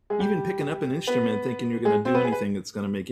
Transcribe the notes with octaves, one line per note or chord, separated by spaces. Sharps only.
G#3 G#4
G3 G4
B3 B4
G#3 G#4
C4 C5
B3 B4
G#4
B4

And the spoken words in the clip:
even picking up an instrument thinking you're going to do anything that's going to make